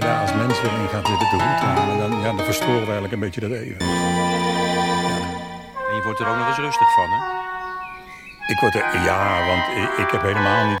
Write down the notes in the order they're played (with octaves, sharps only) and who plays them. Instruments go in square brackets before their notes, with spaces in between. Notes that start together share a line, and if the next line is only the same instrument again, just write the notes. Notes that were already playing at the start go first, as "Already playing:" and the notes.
[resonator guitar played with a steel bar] D#3
C#4
A#4
G#3
A#5
A5
E3
C3
G#4
A#4
D#4
F#3
[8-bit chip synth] F2 A6 [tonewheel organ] A#3 [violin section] D#5 G5 B5
[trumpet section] C5
A#3
A#5
F#4
G#5
D#4 F4 F#5 G5
C4 D#4 E4 B5 C6
A#3 E4 F#4 G4
B4 C5 F#5 G#5 A5 B5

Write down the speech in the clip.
daar als mens weer in gaan zitten te halen... dan, ja, dan verstoren we eigenlijk een beetje dat evenwicht. Ja. En je wordt er ook nog eens rustig van, hè? Ik word er, ja, want ik, ik, heb helemaal niet